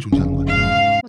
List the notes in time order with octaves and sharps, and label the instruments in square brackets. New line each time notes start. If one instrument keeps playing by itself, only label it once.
[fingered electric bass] F1 C#3 C#4
[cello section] G#2 F5